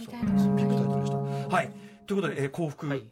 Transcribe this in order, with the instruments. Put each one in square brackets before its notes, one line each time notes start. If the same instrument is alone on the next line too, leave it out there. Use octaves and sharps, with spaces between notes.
[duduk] C#3 [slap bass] G3 G#3